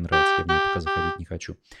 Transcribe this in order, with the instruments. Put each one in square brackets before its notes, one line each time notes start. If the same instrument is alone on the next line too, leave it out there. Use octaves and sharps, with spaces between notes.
[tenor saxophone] G4
G4
G4